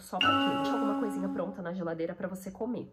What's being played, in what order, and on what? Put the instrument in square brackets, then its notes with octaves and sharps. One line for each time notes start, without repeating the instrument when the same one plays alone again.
[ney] C#4 [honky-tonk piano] E6 F#6 F7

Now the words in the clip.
só para aquilo. Deixa alguma coisinha pronta na geladeira para você comer.